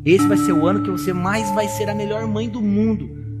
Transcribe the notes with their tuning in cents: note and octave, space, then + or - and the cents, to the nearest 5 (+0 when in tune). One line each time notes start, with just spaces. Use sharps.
D4 +0 E6 +0
C#5 -30 A5 +0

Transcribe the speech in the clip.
Esse vai ser o ano que você mais vai ser a melhor mãe do mundo.